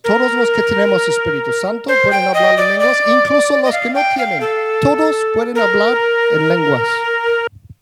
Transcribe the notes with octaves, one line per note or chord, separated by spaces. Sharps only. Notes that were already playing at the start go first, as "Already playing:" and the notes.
A#4
C5
G5
D#5
D5
D5
D#5
F5
G5
F5
A4
A#4